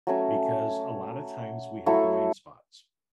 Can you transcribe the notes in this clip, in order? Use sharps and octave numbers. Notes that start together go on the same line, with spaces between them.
F#3 A3 C#4
F#3 A3 E4